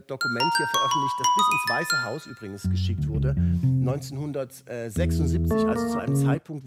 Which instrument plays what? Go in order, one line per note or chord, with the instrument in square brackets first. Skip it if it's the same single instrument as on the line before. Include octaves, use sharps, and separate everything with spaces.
[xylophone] F6
A#5
G6
C#6
B5
B5
D#6
D#7
A6
F6
[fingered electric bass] F#2
D2
C#2
F2
C3
[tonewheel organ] E2
A3
A#3
C#3